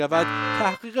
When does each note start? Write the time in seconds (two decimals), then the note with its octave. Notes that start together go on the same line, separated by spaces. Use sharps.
0.11 A2 A3 D4
0.41 C5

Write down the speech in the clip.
رود تحقیق